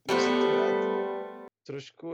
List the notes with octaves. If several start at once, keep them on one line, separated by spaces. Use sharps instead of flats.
G3 A3 B3 C5